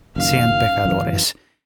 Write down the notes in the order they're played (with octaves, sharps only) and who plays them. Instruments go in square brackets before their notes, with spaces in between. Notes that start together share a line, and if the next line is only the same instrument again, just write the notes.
[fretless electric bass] F#1 F#2 D#3 [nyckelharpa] F5
[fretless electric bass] F#2 E3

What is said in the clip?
sean pecadores.